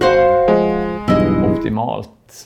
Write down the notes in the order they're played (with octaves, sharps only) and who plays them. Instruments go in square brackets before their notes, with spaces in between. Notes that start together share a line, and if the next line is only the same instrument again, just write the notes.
[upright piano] F#4 [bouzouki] C5 F5 F#5
[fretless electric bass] F3 [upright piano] G#3
[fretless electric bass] B1 E2 G2 [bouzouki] E4 D#5